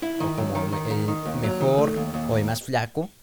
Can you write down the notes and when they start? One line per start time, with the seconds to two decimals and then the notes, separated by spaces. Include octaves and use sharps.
0.02 E4
0.20 D#3
0.38 F#2
0.55 D#3
0.72 D#3
0.90 D#3
1.08 D#3
1.25 D#2
1.43 F#3
1.61 D#3
1.78 A3
1.96 D#2
2.14 D#2
2.32 D#2